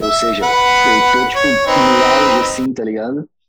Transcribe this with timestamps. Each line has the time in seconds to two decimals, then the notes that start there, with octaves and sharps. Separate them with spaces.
0.03 E5
0.43 B4 F#5
1.36 C#5
1.67 C4 D#4 B4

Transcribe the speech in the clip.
Ou seja, eu tô, tipo, no auge, assim, tá ligado?